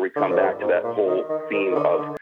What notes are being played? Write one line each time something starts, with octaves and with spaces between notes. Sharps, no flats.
D3
F2
G2
G#2
A#2
D#3
D#3
D#3
D#3
D3
D#3
D3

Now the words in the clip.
we come back to that whole theme of